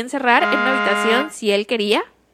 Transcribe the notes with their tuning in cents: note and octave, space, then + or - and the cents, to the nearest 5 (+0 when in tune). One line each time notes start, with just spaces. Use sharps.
G#3 +5 F5 +15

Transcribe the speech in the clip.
encerrar en una habitación si él quería.